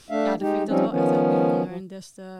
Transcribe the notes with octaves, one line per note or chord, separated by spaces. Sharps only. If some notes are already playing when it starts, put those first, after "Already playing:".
A3 D4 E5 F5
G#3 D#4 G4
F3 G3 C4 C#4 D#4
D#3 F3 B3 C#4
F3